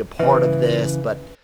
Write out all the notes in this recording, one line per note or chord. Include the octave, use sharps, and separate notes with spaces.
C#3 E3 B4 E5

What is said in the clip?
a part of this, but